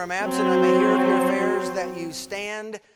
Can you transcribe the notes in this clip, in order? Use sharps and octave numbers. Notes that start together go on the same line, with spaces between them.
F#3 C4